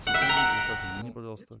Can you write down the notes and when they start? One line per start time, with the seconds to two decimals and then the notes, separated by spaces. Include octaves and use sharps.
0.07 F#5
0.14 E5
0.22 G5
0.29 A#5
0.37 F#5